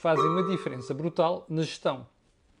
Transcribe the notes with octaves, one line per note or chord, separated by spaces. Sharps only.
F4 G4 A4 D6 E6